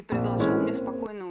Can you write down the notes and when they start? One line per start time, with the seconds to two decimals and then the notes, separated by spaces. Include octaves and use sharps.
0.12 A#1 A#3 C4
0.37 A2 E3 G#3 C#4